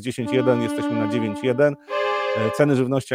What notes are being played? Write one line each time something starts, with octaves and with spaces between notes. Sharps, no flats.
D4
G#4 C5 D5